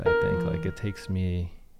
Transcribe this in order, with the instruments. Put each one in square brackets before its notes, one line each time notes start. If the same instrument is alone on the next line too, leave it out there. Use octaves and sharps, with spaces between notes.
[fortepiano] A#4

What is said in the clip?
I think like Mm. it takes me